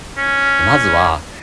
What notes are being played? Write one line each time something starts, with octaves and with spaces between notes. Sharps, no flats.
C#4